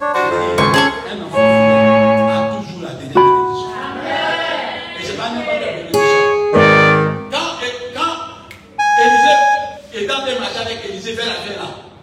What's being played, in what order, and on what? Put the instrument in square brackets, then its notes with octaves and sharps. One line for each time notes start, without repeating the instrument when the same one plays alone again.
[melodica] D4 C#5
[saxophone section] G2 D4 F#4 [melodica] C5
[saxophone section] F2
[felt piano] G#1 C#2 B4 [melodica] C5 G#5 [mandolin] C#6
[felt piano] C#4 [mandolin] G#4 A4 C#6
[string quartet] A2 C#5 G#5
[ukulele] F#4 B5
[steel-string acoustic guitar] G#4 [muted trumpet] C#5
[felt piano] G#1 B4 [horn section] D#3 [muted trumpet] D5
[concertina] G#5